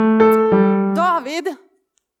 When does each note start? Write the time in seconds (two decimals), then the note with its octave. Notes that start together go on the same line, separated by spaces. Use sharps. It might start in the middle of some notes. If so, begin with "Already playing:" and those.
Already playing: A3
0.20 A4
0.52 G3